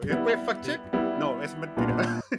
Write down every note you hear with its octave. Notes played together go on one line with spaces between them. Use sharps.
G3 B3 E4
G3 B3 E4
A#2 G3 B3 D4 F4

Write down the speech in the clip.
Y después fact check. No, eso es mentira.